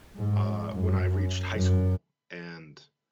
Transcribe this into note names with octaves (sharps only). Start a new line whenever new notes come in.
G#2
F#2
F#2